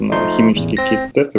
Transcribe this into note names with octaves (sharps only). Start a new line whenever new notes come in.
F3 A3 D#4 C6
A1 E2
C4 A#6